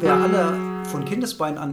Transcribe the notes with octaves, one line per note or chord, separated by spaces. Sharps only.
F#3 G#4 E6